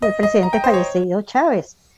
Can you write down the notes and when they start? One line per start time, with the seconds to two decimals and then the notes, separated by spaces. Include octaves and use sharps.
0.02 D#5
0.23 D#5
0.43 A#5
0.53 G5
0.64 C5
0.74 C#5